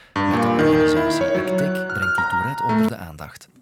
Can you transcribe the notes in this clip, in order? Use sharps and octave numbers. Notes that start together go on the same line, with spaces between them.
G2
A#2
D#3
E4
C#5
F#3
F#6
F6
F6
A#5
A3